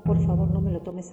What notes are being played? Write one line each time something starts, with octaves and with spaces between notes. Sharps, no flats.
F#1 C#2 B2 E3